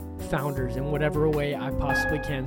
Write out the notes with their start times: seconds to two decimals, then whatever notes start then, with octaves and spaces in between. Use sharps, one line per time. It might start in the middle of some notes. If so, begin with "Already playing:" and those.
0.19 F#3
1.40 C4
1.89 G#5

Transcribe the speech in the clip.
founders in whatever way I possibly can.